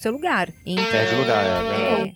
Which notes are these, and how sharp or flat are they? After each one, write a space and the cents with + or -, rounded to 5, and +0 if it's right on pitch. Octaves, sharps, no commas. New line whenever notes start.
A3 +45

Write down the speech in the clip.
seu lugar. Então, perde o lugar, é verdade.